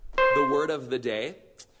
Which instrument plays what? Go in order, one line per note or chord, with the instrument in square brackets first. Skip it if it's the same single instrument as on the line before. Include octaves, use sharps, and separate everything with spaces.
[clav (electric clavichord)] C5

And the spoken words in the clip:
the word of the day.